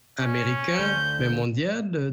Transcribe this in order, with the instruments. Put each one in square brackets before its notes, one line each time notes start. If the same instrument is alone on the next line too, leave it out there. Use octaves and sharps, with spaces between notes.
[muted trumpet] C#4
[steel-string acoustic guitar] D2 D3 C5 [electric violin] G6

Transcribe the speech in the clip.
américain, mais mondial.